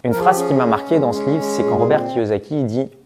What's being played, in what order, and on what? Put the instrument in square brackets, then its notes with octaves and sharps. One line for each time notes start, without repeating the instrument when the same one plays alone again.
[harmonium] F3 A#4
G#4
G4
C#4 G#4
C#4
G#3
C#4
G#3
A#2 G#4
G#4
C4 G4